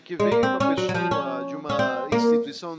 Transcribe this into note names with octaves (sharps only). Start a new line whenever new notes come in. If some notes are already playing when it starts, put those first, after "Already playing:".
G#3
A#3
C4
C#4
F#3
F#3
F3
C#4
C#4
C4
A#3